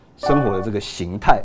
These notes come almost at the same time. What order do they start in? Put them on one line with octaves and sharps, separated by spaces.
D5 F#5 C#6